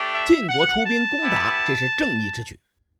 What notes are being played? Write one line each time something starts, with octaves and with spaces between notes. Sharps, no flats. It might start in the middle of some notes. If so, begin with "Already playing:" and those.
Already playing: A3 D4 G4
E5
F#5
A5
B3 E4 G4